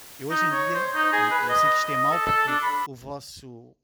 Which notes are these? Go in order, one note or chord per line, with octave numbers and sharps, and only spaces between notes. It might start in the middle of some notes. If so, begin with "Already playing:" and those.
D#4
C#5
C5
D#4
G#4
B4
D#5
D#5
A4
A4
D4
B5